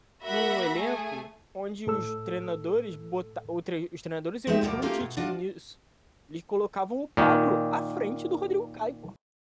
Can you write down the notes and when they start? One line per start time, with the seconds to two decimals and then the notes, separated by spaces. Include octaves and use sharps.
0.23 A#3 F#4 E5 B5 A#6
0.76 A3 G#4 G#5
1.87 A2 A4 E6
4.47 G#3 C4 D#4 G4 E5
4.61 D2 G2 B2 F3 A#3 D5
4.82 A3 A#3 C#4 F4 G4 A#4
5.00 B2
5.17 D4 F4 F#4
7.17 A#2 D#3